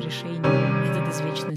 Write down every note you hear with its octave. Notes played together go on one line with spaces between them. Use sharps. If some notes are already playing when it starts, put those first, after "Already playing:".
Already playing: C3 G3 A#3 F4
C3 D#3 G3 C#4